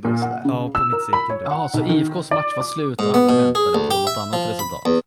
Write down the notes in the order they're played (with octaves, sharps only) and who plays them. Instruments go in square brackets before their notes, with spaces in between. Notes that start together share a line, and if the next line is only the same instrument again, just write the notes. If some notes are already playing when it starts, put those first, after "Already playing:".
[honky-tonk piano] A#2
F#5
C#3
E6
A#4
B5
C#5
F#5
B1
D#3
D5
D6
[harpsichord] G#2
B3
B2
G#4
D2
G4
E5
F3
B5
E2